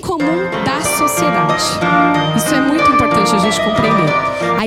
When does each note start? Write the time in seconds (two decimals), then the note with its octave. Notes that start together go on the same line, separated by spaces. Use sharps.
0.20 F2 C5
0.52 C#3 F#3 A3
0.84 C3 D5
1.17 F3 A#3
1.49 G#2 D#5
1.81 F3 A#3 D4
2.14 D#3 D#5
2.45 G#3 C4 D#4
2.78 D3 D5
3.11 F3 A#3
3.43 G2 E5
3.58 D#5
3.75 D#3 G3 B3 D#5
3.84 D5
3.91 D#5
4.07 C3 D5
4.40 F3 A#3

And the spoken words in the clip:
comum da sociedade. Isso é muito importante a gente compreender. A